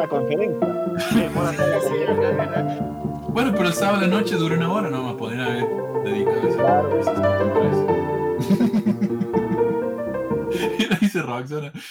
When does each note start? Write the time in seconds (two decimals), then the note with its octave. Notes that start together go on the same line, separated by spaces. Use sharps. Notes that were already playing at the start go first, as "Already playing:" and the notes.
Already playing: C5
0.14 A#3
0.38 A#3
0.62 F3 E5
0.86 F3
1.11 D2
1.35 D3
1.58 D3 D5
1.76 C5
1.82 G3
1.91 A#4
2.08 G2 A4
2.17 A#4
2.23 C5
2.31 D3
2.39 E5
2.56 D3 F5
2.80 D2
3.04 D2
3.28 D2
3.53 A3 D5
3.77 A#2 D5
4.01 F3 C5
4.11 A4
4.17 A#4
4.25 F3
4.33 A4
4.49 C3 A#4
4.74 D4
4.98 C3
5.22 G3
5.46 C3 A4
5.62 A4
5.70 G3
5.78 C5
5.94 C3 A4
6.11 G4
6.18 C3
6.26 A4
6.43 F3 A#4
6.58 D5
6.67 G2 C5
6.91 E4 A#4
7.07 E5
7.16 G2
7.23 D5
7.39 G3 C5
7.56 A4
7.63 D3
7.72 G4
7.88 F2 A4
8.12 G3
8.37 A#2
8.61 A#2
8.85 A#2
9.10 A#2
9.33 C2 A4
9.58 A#3 A#4
9.82 A#3 C5
9.98 D5
10.07 C2
10.14 C5
10.30 D2 A#4
10.46 A#4
10.54 F3
10.63 A4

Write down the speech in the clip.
la conferencia. Se demora toda la Sí, conferencia. verdad, verdad. Bueno, pero el sábado la noche dura una hora, no más podrían haber dedicado esa, Claro. esa sesión para eso. Mira, dice Roxana,